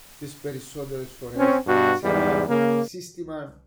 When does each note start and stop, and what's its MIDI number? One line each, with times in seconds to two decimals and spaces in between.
1.36 1.58 60
1.36 1.58 61
1.66 1.93 43
1.66 1.93 47
1.66 1.93 66
2.02 2.43 40
2.02 2.43 44
2.02 2.43 55
2.48 2.80 49
2.48 2.80 58